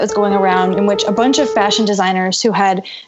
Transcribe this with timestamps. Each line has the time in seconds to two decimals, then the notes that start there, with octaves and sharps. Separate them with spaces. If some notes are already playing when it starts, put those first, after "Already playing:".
0.09 A4
0.30 G#4
0.52 A4
0.73 A#4
0.94 A4
1.16 A4
1.37 A4
1.58 G#4